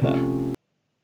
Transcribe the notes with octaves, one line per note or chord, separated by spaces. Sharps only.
C3 F3 A3 C#4